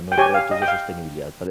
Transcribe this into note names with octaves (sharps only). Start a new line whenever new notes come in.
G5
G4 C#5 G#5
F5
D#5
G5
F5